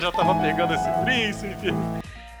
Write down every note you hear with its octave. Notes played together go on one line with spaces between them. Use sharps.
A5
G#2 E3 G#5
F#5
F#5
F#5
E5
A2 E3 F#5
A2 E3